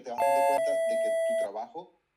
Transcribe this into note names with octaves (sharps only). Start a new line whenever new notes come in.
C#5 F5 A5
E5